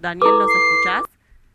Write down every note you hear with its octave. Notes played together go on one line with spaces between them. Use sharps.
E4 A4 B4 D6
C7